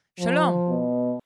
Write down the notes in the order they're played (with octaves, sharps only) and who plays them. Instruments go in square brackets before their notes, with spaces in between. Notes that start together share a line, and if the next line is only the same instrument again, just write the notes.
[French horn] F3
[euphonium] B2